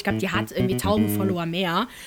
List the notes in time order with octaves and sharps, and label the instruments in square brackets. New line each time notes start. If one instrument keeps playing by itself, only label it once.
[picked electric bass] A2
A2
B2
B2
F#2
G#2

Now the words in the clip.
Ich glaube, die hat irgendwie 1000 Follower mehr.